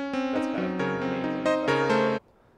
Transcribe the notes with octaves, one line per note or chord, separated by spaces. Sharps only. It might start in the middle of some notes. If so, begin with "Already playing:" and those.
Already playing: C#4
C4
D#4
F#3
C#3 A#4 C#5
C4
D#4
D#4 C5 D#5
C#3 A#4 C#5
A3 A4 C5